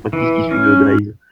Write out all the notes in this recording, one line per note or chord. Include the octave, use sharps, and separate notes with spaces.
E3
C#4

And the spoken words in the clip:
practice qui suit le Graze.